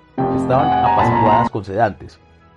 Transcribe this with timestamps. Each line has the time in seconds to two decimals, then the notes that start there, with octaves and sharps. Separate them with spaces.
0.18 F1 F2 C3 G5
0.53 G5
0.59 F#5 G#5
0.72 F#5 G#5
0.86 G#5 A#5
0.99 B1 A#2 A5 B5
1.12 G#5 A#5
1.26 A#5 C6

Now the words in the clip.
estaban apaciguadas con sedantes,